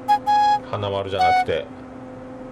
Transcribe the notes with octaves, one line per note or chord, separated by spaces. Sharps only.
G#5
G#5
F#5